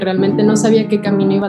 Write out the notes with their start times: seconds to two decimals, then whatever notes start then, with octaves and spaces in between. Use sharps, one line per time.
0.17 D3 F3
0.32 D3 F3
0.47 F3 G#3
1.06 D#3 G3
1.21 D3